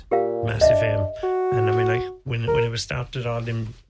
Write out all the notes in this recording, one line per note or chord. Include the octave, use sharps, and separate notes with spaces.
A#2 G4 A#4 F5
D4 D#5 E5
F#4
A#4